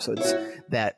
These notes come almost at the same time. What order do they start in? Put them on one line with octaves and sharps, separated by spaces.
E4 C#5 F#4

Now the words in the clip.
So it's that